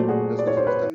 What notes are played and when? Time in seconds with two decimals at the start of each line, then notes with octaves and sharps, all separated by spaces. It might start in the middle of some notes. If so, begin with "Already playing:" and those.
Already playing: A#2 F#3 A3 C5 D5
0.09 F#4 G#4
0.39 D5
0.47 C#5
0.57 C5
0.67 B4 C#5